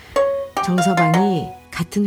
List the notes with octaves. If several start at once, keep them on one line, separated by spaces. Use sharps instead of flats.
C#5
G4
F5
F4
F#3